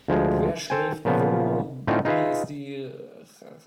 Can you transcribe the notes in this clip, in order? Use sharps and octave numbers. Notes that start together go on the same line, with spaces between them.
D2 F3 G#3
A4 C5 G5 G#5
A#2 C#3 F3 B3
A2 D3 C4 C#4 D#4 F4
D#4 F4 G#4 B4 E5 F5